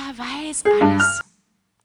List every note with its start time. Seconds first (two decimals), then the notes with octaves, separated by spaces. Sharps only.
0.65 G#4
0.81 G2
1.00 F6